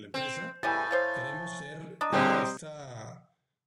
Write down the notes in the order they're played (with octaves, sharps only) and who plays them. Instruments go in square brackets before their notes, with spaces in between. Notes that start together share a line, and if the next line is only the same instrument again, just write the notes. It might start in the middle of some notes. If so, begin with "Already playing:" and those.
[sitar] C4
[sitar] A2 [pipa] C#3 E3 G3 [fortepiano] G#5 [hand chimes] A6
[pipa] C5 C#5 F5 [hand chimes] A6
[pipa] D4 [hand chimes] D#5 A#5 D#6
[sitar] A2 D3 G#3 [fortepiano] G3 C4